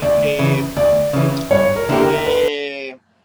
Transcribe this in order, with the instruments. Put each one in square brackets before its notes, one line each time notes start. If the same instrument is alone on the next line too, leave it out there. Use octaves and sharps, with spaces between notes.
[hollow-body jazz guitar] D2 [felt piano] D5
[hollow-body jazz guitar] C#3 E3
[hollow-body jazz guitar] D2 [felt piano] D5
[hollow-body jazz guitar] C#3 E3
[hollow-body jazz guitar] G2 [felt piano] C#5
[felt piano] A#4
[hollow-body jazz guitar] D3 A#3 E4 G4
[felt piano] A#4
B4